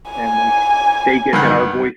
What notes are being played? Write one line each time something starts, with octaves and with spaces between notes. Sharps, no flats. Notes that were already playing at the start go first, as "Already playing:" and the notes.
G#5
G2 D#3 F#5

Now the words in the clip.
and like they get that our voice